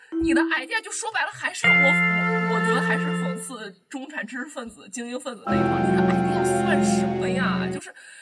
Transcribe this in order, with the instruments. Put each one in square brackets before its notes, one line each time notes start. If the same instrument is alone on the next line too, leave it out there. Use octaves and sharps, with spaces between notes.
[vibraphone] E4
[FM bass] F3 [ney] A4 [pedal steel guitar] F5
[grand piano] F1 E3 E6 [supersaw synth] F#3 G#3 F#4 [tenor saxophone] F4 [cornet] G5